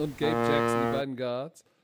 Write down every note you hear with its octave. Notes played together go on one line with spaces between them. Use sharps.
A#2